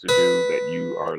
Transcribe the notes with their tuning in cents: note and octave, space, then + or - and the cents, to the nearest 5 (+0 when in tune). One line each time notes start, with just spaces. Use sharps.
B4 +0 D#6 +35